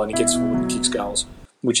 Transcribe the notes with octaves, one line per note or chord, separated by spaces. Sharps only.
B2 E4
B2
F#3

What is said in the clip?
and he gets forward and kicks goals, which